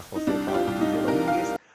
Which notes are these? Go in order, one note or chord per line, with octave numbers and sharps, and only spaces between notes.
D#4
C2 D4
G4
F4
C2
D#4
C2 A#4
F5